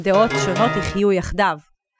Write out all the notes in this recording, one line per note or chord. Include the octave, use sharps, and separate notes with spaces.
D#3
C#3
D#3
D#3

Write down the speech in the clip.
דעות שונות יחיו יחדיו.